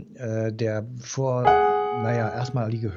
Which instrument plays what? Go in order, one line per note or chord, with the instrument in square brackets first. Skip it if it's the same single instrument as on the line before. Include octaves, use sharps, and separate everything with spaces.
[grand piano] G#4 F#5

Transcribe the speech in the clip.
äh, der vor, naja, erstmalige